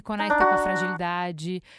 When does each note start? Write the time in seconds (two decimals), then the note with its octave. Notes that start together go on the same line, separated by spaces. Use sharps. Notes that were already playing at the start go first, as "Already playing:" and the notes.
0.19 D#4
0.30 D4
0.40 F#4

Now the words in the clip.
conecta com a fragilidade,